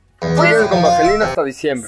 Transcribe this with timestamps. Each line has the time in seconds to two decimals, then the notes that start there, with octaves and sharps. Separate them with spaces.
0.22 E2
0.37 D4
0.58 A2
0.72 F3
0.85 F4
1.05 E5
1.22 C3